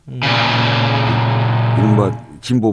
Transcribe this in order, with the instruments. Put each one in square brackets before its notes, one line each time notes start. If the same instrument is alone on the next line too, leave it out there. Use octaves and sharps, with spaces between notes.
[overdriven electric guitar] A#2 C#3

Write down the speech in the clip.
음. 이른바 진보